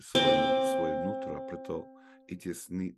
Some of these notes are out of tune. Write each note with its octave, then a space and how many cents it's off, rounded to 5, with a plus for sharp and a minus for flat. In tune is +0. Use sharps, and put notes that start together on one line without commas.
C4 +20 D6 +5